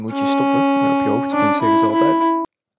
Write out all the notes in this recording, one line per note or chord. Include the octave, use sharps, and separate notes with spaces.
C#4
D4
E4
E4